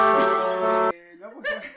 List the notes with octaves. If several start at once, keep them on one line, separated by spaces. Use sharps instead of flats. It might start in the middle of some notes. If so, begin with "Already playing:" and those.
Already playing: A3 G4
F#3
F#3
A3